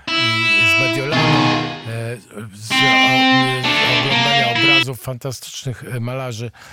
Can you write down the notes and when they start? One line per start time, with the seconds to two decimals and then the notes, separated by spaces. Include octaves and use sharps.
0.08 E4
1.13 B2 D#3 F4 G#4
2.72 C4
3.64 A3 D4
4.11 A#3
4.56 E4